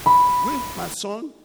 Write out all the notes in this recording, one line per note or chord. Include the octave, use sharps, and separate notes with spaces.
B5